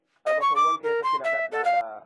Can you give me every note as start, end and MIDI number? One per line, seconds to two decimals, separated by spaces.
0.26 0.40 75
0.41 0.53 85
0.55 0.75 86
0.83 1.00 70
1.03 1.16 84
1.24 1.45 76
1.52 1.62 69
1.64 1.79 77